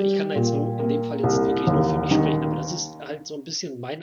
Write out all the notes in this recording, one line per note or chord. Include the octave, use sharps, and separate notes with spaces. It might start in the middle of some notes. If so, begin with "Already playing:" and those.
Already playing: G3
A#2
A#3
C2
D#2
D#3